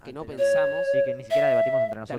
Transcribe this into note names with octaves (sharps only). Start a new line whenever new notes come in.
C#5
E5